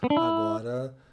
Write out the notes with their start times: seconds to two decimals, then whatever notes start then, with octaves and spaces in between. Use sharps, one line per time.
0.04 B3
0.10 D4
0.17 E4